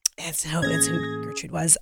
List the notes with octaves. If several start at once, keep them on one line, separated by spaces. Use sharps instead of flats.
A2 E3 A#3 C#4 G#4 G#6 A#6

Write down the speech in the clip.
it's who it's who Gertrude was.